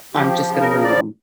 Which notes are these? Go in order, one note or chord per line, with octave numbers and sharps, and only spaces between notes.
F3 G4
C#3
A#4
F3 D5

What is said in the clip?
I'm just going to move on.